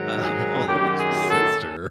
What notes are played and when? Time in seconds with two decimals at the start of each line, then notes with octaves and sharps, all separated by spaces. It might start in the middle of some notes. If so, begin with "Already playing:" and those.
Already playing: G#2 D#3 F#3
0.23 G#4
0.68 F#2 D#3 F#3 G4
0.99 G#4
1.29 A4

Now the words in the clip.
Uh, well, all of these really Sister.